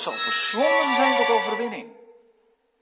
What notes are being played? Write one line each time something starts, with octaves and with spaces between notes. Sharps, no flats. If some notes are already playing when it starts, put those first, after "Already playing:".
E6 G#6 A#6
C#5 F#5 A5 B5 D6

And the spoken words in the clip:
zal verslonden zijn tot overwinning.